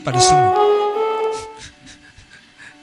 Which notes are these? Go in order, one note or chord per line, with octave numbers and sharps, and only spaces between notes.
F#4
G#4
A4